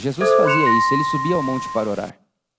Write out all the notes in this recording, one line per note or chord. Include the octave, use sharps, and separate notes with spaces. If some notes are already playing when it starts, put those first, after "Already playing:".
A4 C5 E5 D6 D#6 G#6
B5 C6 F#6 C#7 E7 F7
C6 A#6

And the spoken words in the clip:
Jesus fazia isso, ele subia ao monte para orar.